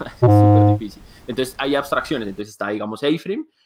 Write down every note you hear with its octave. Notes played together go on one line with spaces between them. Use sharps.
B2
G#2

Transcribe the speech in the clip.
es súper difícil. Entonces, hay abstracciones. Entonces, está, digamos, A-Frame,